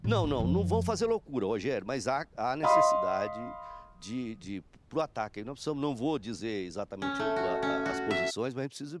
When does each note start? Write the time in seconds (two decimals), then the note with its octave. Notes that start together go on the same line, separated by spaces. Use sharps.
0.04 A2
0.24 C#4 D#4
0.39 F#2 F3
2.63 D#5 F5 B5 C6 D#6
7.02 C#4
7.19 A3
7.36 F#4
7.63 C#4
7.86 F#4
8.11 E5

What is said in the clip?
Não, não, não vão fazer loucura, Rogério, mas há, há necessidade de, de pro ataque. Aí Nós precisamos, não vou dizer exatamente o- a- as posições, mas a gente precisa